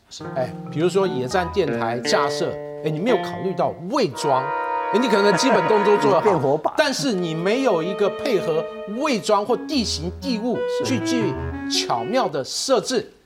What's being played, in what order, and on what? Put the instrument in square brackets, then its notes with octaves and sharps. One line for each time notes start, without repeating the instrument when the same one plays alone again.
[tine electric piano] D#3 F3
[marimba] C3
A3 F#4 F#5
[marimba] E2 B5 [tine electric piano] D#5
[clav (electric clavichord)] A#2
D3
F3
[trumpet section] D#4 F4 A#4 B4 C#5
[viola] A3 D#5
[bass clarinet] C#4
E2
F#3
B4
A2
E4
C3
E2
C#4
F#4
F#4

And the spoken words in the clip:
是，哎，比如说野战电台架设，哎，你没有考虑到伪装。你可能基本动作做得 好，但是你没有一个配合伪装或地形地物去去巧妙的设置。